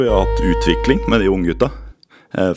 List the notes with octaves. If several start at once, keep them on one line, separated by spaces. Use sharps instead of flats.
G#1 A#4